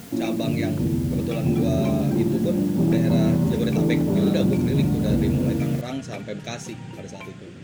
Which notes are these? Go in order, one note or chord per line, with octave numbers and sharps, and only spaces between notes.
A#1 A#2 F3 C#4 E4
G1 G2 D3 F3
F1 E2 E3
C#3 E3 G3
F1 E2 D3 F3
D2 C#3 G3 D4 G4
A#1 A2 F3
G1 G2 F3
E1 E2 E3 G3 C#4
F1 E2 E3 G3
D2 C#3 G3
E2 E3 G3 D4 A4
A1 G2 E3 G3
E1 E2 D3 F3
A1 G2 D3
F1 E2 C#3 E3 A#3
C#2 C#3 E3 A#3